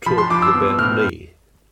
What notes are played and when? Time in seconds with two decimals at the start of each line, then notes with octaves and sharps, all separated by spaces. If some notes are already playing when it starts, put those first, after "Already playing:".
0.06 F3 B5
0.18 C6
0.30 F3 D6
0.42 E6
0.54 B3
0.78 A2 F6